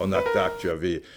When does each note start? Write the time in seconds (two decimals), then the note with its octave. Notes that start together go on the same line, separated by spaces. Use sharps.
0.15 B4
0.26 A#4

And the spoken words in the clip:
en attaque, tu avais